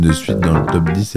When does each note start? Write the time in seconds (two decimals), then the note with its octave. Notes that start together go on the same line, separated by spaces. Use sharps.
0.09 C4
0.29 G#1
0.42 G3 C4 C#4 A4
0.54 G1 A#2 D#3 E3 E5 A5
0.68 C3 E3 G3
0.86 A#3 F#4 G4 F5 G#5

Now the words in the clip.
de suite dans le top 10